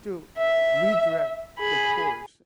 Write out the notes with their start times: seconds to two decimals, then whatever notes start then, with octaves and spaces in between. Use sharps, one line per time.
0.38 E5
1.59 G#4 B5